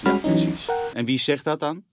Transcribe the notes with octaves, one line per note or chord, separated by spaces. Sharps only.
G3 G#3 C#4 F#4 B5 F6
E3 F#3 C#4 D#4
A#4 F#5 G5